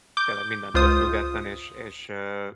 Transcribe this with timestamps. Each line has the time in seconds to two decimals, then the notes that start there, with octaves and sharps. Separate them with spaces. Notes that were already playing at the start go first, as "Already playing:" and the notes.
0.17 D6 G6
0.74 C#2 F4 C5 D#6